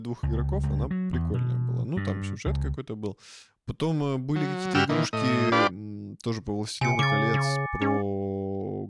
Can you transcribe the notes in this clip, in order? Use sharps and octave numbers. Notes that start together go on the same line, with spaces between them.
C#2
C#2
F#3
E2
B2
G2
C#2
F#3
G2 F#4 G5 E6 F6
A#2 D#3 E3
A2 D#5
D4 F4 G4 B4 D5
C3 G#5 C#7
C#3 D6 A6
C#3
C#4